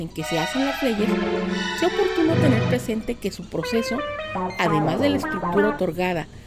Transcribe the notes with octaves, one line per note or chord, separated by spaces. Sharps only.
D#5 F#5 A#5 A#6 B6
E5 G5 G#5
F#3 G#3 F4 A4
A5 B5 F#6 A#6
F#4 A4 G5
G2 B2 F3 B4 D#5
B4
C5
D5
D#5
F#3
C7
G#3
C3
G2
D#4
F3
D4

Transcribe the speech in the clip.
en que se hacen las leyes, sea oportuno tener presente que su proceso, además de la estructura otorgada